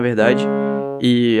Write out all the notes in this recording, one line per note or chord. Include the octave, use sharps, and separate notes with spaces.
C#3 G#3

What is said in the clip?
verdade. E